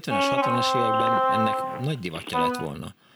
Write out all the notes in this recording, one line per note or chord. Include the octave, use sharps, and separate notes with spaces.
C#4
C#4
C4
B3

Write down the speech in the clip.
50-es, 60-es években ennek nagy divatja lett volna.